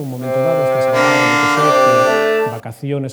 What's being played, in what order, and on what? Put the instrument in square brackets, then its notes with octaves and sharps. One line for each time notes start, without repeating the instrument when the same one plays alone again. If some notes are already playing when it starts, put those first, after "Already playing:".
[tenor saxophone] C3
[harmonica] D3 A#3
[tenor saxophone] C3 [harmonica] D4 G4
[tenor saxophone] A3